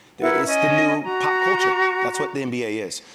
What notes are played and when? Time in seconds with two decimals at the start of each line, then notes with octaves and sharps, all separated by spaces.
0.19 E4 A#4 B4 F#5
0.46 C#4 D#5 G#5
1.04 F#4 A#5